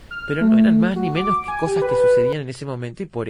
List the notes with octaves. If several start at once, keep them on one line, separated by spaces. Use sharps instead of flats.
F6
A3
A3
F#4
D6
G#5
G4
B4